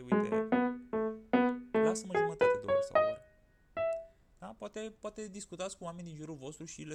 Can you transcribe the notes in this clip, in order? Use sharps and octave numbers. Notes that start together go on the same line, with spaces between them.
G#3
A3
B3
A3
B3
A3
G#4
B4
C#5
D#5
E5